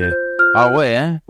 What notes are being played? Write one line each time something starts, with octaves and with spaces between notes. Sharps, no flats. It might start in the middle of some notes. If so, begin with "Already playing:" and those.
Already playing: F4 G6
C5
F4 F6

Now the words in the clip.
euh, Ah ouais, hein?